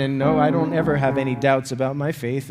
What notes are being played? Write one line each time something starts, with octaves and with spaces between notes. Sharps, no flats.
C#2 C4
C#4
C#3
D#4
C#2 F4
C#3